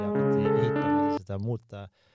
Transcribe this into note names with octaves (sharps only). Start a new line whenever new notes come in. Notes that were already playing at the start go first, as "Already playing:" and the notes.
Already playing: G#3
C#3
A4
D4